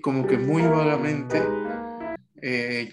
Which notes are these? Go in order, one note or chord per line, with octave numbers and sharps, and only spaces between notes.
G3
A#3 E4 A#4
B2
G#3 D#4 G4 B4
A#3
E4